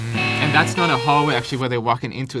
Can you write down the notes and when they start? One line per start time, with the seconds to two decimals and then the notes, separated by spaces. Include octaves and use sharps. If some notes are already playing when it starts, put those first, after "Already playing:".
0.15 A2 F#4
0.78 A#4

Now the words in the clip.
Mm-hmm. And that's not a hallway actually where they're walking into.